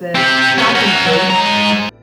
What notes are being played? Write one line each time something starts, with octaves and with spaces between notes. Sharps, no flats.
C4 G4
B3 C#4
A#4 F#5
F#3
G#3 A#5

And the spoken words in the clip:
the tapping point